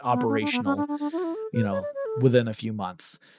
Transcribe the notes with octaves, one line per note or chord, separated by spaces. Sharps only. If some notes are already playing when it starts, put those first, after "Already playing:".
B3
C#4
D4
B3
C#4
D4
D4
D4
E4
F#4
E4
A4
B4
C#5
D5
C#5
A4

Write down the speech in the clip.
operational, you know, within a few months.